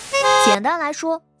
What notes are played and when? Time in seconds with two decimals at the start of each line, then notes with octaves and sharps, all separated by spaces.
0.14 C#5
0.23 G#4 C5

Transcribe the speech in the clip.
简单来说，